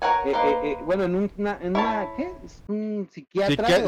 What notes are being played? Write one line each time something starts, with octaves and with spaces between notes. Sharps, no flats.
A#4 C#5 F#5 G#5
A#3 D#4 B4 C5
E4 C#5 A5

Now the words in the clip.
eh, eh, eh, bueno, en una, en una, ¿qué? Es un psiquiatra.